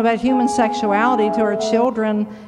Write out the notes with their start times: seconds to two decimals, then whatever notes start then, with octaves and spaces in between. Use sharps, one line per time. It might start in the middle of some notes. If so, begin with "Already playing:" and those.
Already playing: F#5
0.09 B3
0.28 G#4 G#5
0.46 B3
0.65 B3 G#5
0.84 D4 G#5
1.03 G#4 G#5
1.21 B3 E5
1.41 A4
1.54 E5
1.59 A3 F#5